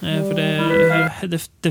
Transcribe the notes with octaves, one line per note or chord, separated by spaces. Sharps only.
G3
G3 E4
B4
F5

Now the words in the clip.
eh, för det, här, det,